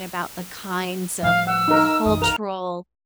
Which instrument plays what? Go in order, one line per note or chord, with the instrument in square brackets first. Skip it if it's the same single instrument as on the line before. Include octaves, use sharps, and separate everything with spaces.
[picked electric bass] A2 F3 G3 [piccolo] F5
[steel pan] F#5 [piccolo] E6
[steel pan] D#4 A#4
[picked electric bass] B1 F#2 E3 [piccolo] D#6
[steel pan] A#4 [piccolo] F7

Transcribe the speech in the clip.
about the kinds of cultural